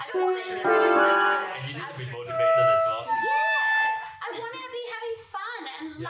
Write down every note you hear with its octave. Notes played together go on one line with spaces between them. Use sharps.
F#4
G3 E4 F4 A4
C#5 D5 G#5 F#6
E5
A5